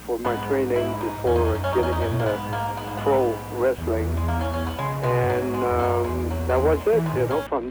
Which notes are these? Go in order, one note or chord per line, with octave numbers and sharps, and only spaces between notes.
G#2 B3
E4
D#4
E2 C#4
D#4
C#4
F#2 D#4
C#4
E2 D#4
C#4
D#4
F#2 C#4
B2
A#2 A#3
G#2 B3
A#3
B3
A#3
B3
E2
G#3
A#3
C#4
C#4
B3
C#3 G#3
B2 G#3
F#2
G#2 F#3
G#3
E2
F#2 A#3
E2 G#3
F#3
F#3
G#3
G#3
F#3
E3
D#3 G#3
G#2
A#2
C#4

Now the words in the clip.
for my training before getting in uh, pro wrestling and um, that was it. You know, from